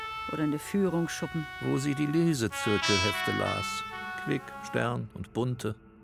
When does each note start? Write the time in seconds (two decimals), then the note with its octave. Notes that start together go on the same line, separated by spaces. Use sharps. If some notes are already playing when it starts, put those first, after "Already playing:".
Already playing: A4
0.63 F#4
2.52 C#4
2.82 E4
3.13 F#4
3.45 A4
3.92 F#4
4.39 C#4